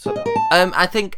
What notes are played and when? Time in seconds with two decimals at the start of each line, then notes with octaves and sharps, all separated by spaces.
0.06 G#4
0.16 D#5
0.26 A#4
0.36 A5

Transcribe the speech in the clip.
to that? Um, I think